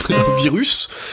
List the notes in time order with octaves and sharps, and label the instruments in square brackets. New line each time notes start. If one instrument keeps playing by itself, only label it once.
[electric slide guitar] G#3 [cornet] C5